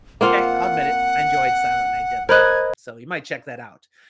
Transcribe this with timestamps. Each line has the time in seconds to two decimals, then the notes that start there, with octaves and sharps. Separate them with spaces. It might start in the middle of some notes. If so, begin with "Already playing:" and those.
0.21 A#3 C4 F4 F#5
2.29 A#4 C5 D#5 B5 F#6 G#6